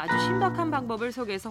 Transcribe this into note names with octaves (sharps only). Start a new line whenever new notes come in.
A#1 B4 A#5